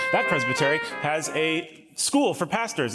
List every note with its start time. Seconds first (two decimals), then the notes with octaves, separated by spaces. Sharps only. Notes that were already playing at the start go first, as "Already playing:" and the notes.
Already playing: C5
0.22 C3 E3 G3 A#3
0.55 C#3 G3 C4 E4 A#4
0.89 G2 G3 C4 E4 G#4
1.22 G#2 G3 C#4 F4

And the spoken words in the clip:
That presbytery has a school for pastors.